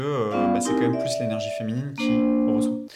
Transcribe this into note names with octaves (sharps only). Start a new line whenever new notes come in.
G3 B3 C#4 F4 D5 F5
C4 D#4 E4 G4 A#4 G#5
D5 E5
A#3 D4 C5